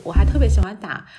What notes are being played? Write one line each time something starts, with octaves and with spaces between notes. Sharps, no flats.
C#2